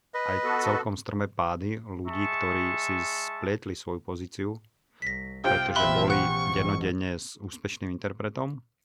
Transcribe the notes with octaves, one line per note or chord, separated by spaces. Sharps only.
B4 D#5
B3 F#4 A4
G#3 E5 A5 C#6
C2 A#6 B6
C3 C4 F4 G5
A#1 E3 E5 B5 C6 F#6
F#5 C#6 F#6
A1 G#2